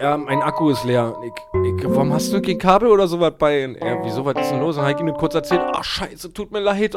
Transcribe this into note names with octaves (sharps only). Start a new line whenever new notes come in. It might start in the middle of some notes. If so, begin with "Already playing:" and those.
G#4 F#5
D#5 A#5 B5
F#2 F#4
F#3 A3 B3 C5
E3 F#3
D3 C4
D4
C4 D4 F#4